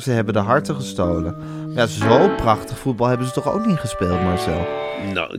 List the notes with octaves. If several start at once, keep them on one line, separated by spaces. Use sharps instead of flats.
G2
D#3 D#4
F#1 A3 C4 C#4 E4
G4 D5
A3 E4 F#4
D3 E5 G5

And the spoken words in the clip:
ze hebben de harten gestolen. Ja, zo prachtig voetbal hebben ze toch ook niet gespeeld, Marcel? Nou,